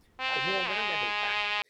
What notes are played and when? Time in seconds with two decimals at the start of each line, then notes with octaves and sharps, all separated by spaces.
0.20 C4
0.68 G#3